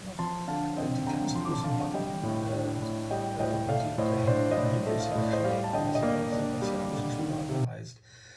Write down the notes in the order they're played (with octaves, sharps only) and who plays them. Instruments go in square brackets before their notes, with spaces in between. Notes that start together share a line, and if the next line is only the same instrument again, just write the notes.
[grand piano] F3 A5 C6
D3 F5 A5
C4 D#5 G5
D3 G5 A#5
F3 C6
D6
A5 C6
D3 F5 A5
G3 D#5 G5
A2
D4
A2
G3 D#5 G5
A2 D#5 G5
A3 D5 F5
A2 C5 D#5
D4 C5
D#5
A2 D5
A3
F5
A2 D#5
D5
C5 D#5
G3 D5 F5
A5
D3 D#5 G5
D#5
A#3 D5 F5
D4
G3
D3
D#3
C3